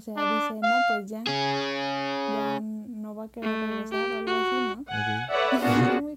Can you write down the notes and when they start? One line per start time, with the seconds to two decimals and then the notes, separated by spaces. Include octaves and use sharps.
0.17 D4
0.63 F5
1.27 C#4 G#4
3.42 A3
3.92 G4
4.27 F#4
4.88 F#5 G#5
5.31 A4 B4 C#5 D5 E5 F#5
5.61 A#3 B3 D4 F4 F#4 G#4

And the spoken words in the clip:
sea, dice, no, pues ya, ya no va a querer regresar o algo así, ¿no? Ok. es muy